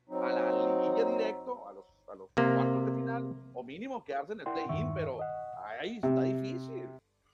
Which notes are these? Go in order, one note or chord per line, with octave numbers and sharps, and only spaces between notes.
F#3 C4 D#4
C3 A#3
E4 A#4 D5 F#5 G5 C6
E2 G2 D#3 E5 C#6
D#5 F#5
C3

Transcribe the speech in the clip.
a la liguilla directo, a los, a los cuartos de final, o mínimo quedarse en el play-in, pero ahí está difícil.